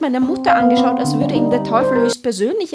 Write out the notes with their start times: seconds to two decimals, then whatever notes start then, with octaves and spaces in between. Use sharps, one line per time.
0.22 C4
0.47 F5
0.60 B3
0.77 C4
1.04 D3
1.21 G3
1.35 D#4
1.51 G3
1.81 C5
1.96 A#4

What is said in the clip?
meiner Mutter angeschaut, als würde ihm der Teufel höchstpersönlich